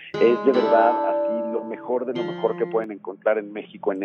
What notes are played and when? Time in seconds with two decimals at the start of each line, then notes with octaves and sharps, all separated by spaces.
0.14 G#3
0.54 D4 E4 G4 A4
2.15 F3 C6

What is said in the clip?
es de verdad así lo mejor de lo mejor que pueden encontrar en México en